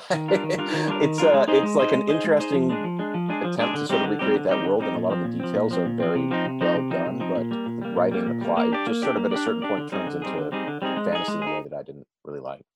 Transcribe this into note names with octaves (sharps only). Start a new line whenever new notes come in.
D#3
G3 D4 F4 A#4
D#3
G3 D4 F4 A#4
D#3
G3 D4 F4 A#4
D#3
G3 D4 F4 A#4
G#3
D#4 G#4 C5 D#5
G#3
D#4 G#4 C5 D#5
G#3
D#4 G#4 C5 D#5
G#3
D#4 G#4 C5 D#5
F3
G#3 D4 G#4
F3
G#3 D4 G#4
F3
G#3 D4 G#4
F3
G#3 D4 G#4
D3
G3 C4 D#4 G4
D3
G3 C4 D#4 G4
D3
G3 C4 D#4 G4
D3
G3 C4 D#4 G4
A#2
F3 C4
A#2
F3 C4
A#2
F3 C4
A#2
F3 C4
C3
F3 C4 D#4
C3
F3 C4 D#4
C3
F3 C4 D#4
C3
F3 C4 D#4
A#2
G3 A#3
A#2
G3 A#3
A#2
G3 A#3
A#2
G3 A#3
A#3
D4 G4 D5
A#3
D4 G4 D5
A#3
D4 G4 D5
A#3
D4 G4 D5
D3
G3 C4 D#4 G#4
D3
G3 C4 D#4 G#4
D3
G3 C4 D#4 G#4
D3
G3 C4 D#4 G#4
G#3
D#4 G#4
G#3
D#4 G#4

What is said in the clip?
it's uh, it's like an interesting attempt to sort of recreate that world, and a lot of the details are very well done. But the writing, the plot, it just sort of at a certain point turns into fantasy in a way that I didn't really like.